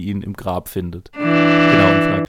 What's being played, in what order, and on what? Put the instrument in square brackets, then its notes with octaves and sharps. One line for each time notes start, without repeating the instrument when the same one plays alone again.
[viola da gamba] E3 D4